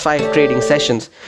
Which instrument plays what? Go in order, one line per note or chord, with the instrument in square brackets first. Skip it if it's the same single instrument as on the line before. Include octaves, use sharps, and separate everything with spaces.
[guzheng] A3 [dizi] G4 [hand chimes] A4 C#5 D5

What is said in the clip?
five trading sessions.